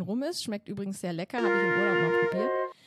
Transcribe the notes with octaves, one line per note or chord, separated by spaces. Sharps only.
F4 A#4
F#4 C5 D#5